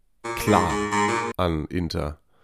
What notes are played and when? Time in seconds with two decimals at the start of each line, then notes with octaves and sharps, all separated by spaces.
0.24 A#2
0.47 G#2
0.69 G#2
0.92 G#2
1.08 A#2